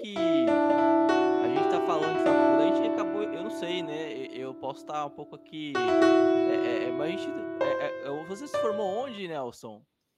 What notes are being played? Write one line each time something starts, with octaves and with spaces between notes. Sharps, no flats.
E4
D4
D4
E4
F#4
G4
F#4
E4
D4
E4
F#4
E4
F#4
C5
D5